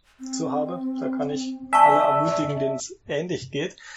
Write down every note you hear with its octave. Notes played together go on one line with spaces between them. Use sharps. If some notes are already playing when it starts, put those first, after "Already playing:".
C4
D5 E5 G#5 A5 C#6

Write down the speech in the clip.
zu habe. Da kann ich alle ermutigen, denen es ähnlich geht.